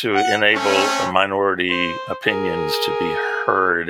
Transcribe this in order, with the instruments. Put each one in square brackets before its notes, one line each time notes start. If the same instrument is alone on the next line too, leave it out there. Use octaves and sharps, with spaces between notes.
[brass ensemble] F#5
A3 C4 C#4
[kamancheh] C5
G#4 A#4